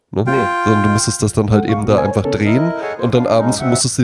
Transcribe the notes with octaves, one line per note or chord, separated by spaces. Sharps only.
F4 G5
G#3 A4 F#5
C2 G#3 F5 C#6
A#2 A3 B3 F#4
A#4 C5 G#5
C#5
C#3 B3 C#4 A4 A#4 C#5
E4 A#4 D#5
G#4 A4 C#5 D#5 F#5 G#5
A#3 F4 C5
D4 F5
G#3 C#4 D#4
B2 C4 E5 F#5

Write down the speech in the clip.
Ne? Nee. Sondern du musstest das dann halt eben da einfach drehen und dann abends musstest du